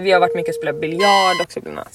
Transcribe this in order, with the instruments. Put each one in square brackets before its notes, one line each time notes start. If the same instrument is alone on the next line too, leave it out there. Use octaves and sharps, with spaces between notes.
[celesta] A#4
[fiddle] B5 [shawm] C6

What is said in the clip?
Vi har varit mycket och spelat biljard också bland annat.